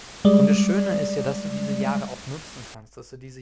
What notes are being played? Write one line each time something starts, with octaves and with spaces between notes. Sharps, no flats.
G3 G#3 D5